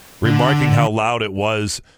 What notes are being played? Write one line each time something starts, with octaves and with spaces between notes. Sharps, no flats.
D3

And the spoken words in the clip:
remarking how loud it was